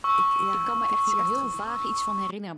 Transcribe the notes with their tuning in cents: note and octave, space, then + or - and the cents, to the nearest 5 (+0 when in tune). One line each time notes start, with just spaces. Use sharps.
C#6 -5 E6 -5